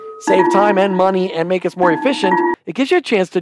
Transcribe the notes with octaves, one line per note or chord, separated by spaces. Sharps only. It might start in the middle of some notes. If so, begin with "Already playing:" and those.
Already playing: A4
D#4
F4
D#4
D#4
F4